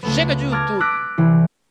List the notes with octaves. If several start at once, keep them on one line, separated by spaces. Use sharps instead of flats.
C#2 A3 B3
A5 D6 F6 G#6 A#6
D6 E6 F#6 A#6 B6 D7
C2 E3